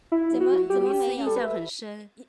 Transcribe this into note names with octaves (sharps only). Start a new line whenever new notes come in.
E4
F#4
G4
A4
B4
E5